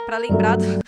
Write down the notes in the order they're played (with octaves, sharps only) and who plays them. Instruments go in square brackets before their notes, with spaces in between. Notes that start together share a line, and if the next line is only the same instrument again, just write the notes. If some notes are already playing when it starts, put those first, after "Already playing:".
Already playing: [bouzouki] A#4
[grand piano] G2 F#3 A3